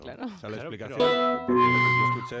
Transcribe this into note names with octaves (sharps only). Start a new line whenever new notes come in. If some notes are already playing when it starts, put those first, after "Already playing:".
B3 E5
B2 C6